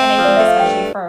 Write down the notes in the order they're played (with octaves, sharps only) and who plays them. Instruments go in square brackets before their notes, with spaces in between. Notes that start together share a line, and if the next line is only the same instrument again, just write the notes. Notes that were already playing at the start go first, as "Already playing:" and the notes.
Already playing: [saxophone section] C4
F3
[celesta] D5
[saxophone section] A3 [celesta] E5
[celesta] F5
[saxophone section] G2 [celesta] G5